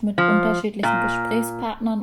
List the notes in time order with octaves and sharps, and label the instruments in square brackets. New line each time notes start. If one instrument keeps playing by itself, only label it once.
[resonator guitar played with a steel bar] F3
A#2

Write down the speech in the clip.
mit unterschiedlichen Gesprächspartnern